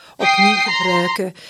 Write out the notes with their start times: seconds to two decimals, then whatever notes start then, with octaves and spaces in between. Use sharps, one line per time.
0.20 G5 D#6 C7
0.68 A#5 C6